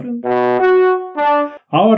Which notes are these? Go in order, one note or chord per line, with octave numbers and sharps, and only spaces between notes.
B2
F#4
D4